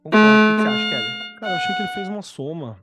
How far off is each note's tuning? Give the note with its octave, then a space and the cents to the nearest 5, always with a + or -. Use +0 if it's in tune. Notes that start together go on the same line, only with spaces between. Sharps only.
A3 -40
F5 +30
F#5 -15